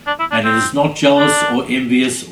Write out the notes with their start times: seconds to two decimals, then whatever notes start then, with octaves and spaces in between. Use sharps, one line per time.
0.07 D4
0.20 E4
0.31 D4
0.44 C4
1.18 D4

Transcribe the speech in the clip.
And it is not jealous or envious.